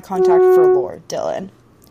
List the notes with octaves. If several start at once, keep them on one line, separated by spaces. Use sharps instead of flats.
F#4